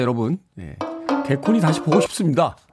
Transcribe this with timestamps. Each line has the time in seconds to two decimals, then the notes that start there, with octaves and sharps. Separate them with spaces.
0.81 E4
1.09 C#4 D4
1.45 D#4
1.67 D4 F4
1.92 F4 B4 D5